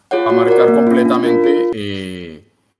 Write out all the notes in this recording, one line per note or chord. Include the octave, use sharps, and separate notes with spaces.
F4 G#4 C#5 F#5
F#4
A#4 D5 F#5
A#3
C#4 F4
D4
F4 A#4
F4